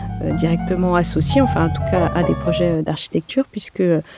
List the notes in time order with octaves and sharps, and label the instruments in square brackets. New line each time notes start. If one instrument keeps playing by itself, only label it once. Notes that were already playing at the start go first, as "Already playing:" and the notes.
Already playing: [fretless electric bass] G#1 G#2 F3 [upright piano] G5
[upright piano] F#5
[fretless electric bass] A1 A2 F3 A3 [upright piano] F5
[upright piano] F5
F#5
[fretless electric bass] F#1 E2 C#3 F3
[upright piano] G#5
G5
F#5
E5
C#5
[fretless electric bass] C#2 B2 G#3 [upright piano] D5
[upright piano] C#5
D#5